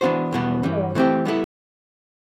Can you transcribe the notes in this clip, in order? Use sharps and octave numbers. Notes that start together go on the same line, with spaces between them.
E3 B3 D4 F#4 C5
E2 B2 G3 B3
G2 E3 G3
E3 A3 C4 G4
G3 B3 E4 A4